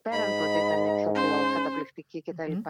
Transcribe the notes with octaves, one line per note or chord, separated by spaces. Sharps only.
G#2 D#5 B5
C#4 C5